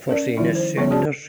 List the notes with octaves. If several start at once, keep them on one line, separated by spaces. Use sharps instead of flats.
C#4 A#4 D5
D#3 F3 G3 D#4 E4
C5
F3 G3 B3 C#4 C#5
C#4 F#4 G#4 D5 A5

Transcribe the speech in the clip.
for sine synders